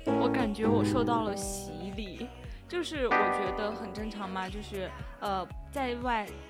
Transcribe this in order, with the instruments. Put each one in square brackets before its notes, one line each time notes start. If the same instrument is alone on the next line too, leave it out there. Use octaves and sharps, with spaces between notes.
[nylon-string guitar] A2 C#4 E4 A#4 C#5 G#5
G#2 B2 G4
G3
[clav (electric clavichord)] B3 D4 G4 D#5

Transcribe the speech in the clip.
我感觉我受到了洗礼，就是我觉得很正常嘛，就是呃，在外